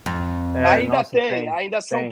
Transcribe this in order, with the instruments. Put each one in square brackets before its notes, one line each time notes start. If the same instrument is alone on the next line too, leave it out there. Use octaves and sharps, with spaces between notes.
[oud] F2